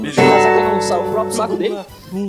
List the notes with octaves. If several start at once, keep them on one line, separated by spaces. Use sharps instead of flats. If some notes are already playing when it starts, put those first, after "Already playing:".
G2 F#3 F#4 A4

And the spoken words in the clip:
no chão. Tá sacando o, sa- o próprio saco dele? Vamos